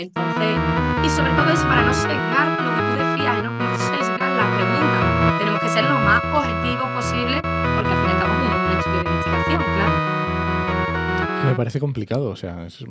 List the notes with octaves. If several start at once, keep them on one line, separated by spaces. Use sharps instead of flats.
E3 A#3
E3 B3
D#2 A#3
D#2 B3
D#2 A#3
E3
C#3 D#4 F#4
D#2
G#2 E4 G#4
G#2
F#4 A#4
E3
E4 G#4
E3
E3 D#4 F#4
A#4
G#2 E4 G#4
E3 E4 G#4
G#2 E4 G#4
A#2
F#3 B4 D#5
F#3 B4 D#5
F#3 C#5 E5
F#3 C#5 E5
A#2 B4 D#5
D#5
F#3 C#5 E5
A#2 B4 D#5
E2 C#5 E5
E3
B4 D#5
E3
C#5 E5
E3
C#3
E2
E2
E2
B2
B2
E2
E2
E2 C#5 E5
B2 B4 D#5
E2 B4 D#5
F#3 C#5 E5
E2 B4 D#5
F#3
C#5 E5
E2
B4 D#5
E2
E2 B4 D#5
E2
A#4 C#5
E2
A#4 C#5
E2
D#3 B4 D#5
F#3
E2
F#3
E2 A#4 C#5
E2
F#4 A#4
F#3
E4 G#4
F#3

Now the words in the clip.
Entonces, y sobre todo eso, para no sesgar lo que tú decías, no, no sesgar las preguntas. Tenemos que ser lo más objetivos posible porque al fin y al cabo es un estudio de investigación, claro. Que me parece complicado, o sea,